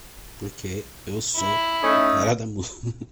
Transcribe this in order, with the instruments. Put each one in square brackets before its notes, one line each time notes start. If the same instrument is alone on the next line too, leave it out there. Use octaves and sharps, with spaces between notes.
[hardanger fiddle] E4
[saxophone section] A3 C#4 D#4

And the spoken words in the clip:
porque eu sou o cara da música.